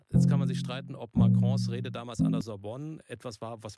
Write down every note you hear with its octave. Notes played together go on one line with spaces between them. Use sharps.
C3 F3 A3
A#2 F#3 A#3
E3 G#3 C4